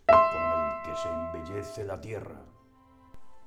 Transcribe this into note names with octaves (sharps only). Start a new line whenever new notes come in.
E5 C6